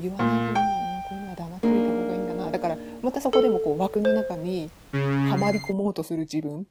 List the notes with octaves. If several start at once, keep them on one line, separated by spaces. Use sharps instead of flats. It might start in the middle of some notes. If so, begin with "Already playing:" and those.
A#2
G5
A#3 D4 D#4 G#4 A#4
A4
C5
C#3
C7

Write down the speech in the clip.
言わない方がいいんだな。こういうのは黙っておいた方がいいんだな。だから、またそこでもこう枠の中にはまり込もうとする自分